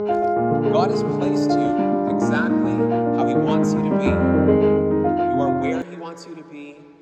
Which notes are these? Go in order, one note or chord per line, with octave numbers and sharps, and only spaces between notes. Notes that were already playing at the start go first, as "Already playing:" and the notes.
Already playing: G#3
F4
F4
A#2
D3
G#3
D3
G#3
D3
D4
D4
F4
D4
G3
G3
G#2
A#2
A#2
D#4
A#2
A#3
F4
D4
F4
D#3
G#2
G#2
G#2
G3
F2
C4
D#3
G#3
G#3
G#3
D#4
F4
F4
C3
F4
C4